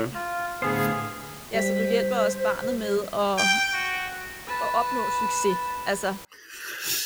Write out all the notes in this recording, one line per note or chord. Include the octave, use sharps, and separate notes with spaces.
F4
A2 D3 B3 G#4 C5 F5
G3 C5 B6
G5
F#4
B4 A5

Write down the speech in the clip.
ja. Ja, så du hjælper også barnet med at, at opnå succes. Altså.